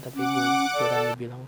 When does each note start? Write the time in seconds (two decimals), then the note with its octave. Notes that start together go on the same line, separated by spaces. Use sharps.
0.15 C#4 F#5 D6
0.74 A4 D5